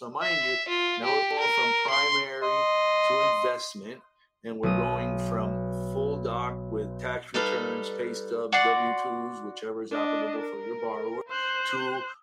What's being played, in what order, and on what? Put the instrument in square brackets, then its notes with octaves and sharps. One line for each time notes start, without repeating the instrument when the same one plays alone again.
[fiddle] E5
F4
G4
A#4
C6
[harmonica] D#5 C6
[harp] B1 D#6
[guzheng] G3 D#4 G4 A4 B4 F5
[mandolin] F#4 D5 C6
[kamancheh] D4 D#5
A#4
C5 F#6